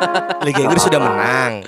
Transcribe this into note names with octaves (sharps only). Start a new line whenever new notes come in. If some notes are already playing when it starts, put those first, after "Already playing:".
Already playing: G#3 C#4 F4
D#4 F#4 A#4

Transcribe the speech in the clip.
Liga Inggris sudah menang,